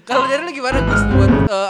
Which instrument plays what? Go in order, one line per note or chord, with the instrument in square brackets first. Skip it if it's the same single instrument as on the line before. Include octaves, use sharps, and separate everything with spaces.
[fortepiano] B5 C6
[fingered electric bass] G#1 [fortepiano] E3
[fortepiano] G#2 F6
[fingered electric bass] C2 G2 [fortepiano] G3 C4
[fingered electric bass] G1 E3 [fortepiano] A2 C#3 A3